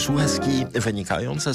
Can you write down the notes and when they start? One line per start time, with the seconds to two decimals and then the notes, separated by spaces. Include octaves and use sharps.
0.07 C4
0.18 F2 D#3 G3 C#4
0.41 F4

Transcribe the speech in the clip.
Suezki wynikające